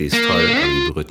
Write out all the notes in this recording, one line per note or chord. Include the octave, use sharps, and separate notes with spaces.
A#3
F4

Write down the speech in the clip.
die ist toll, aber die berührt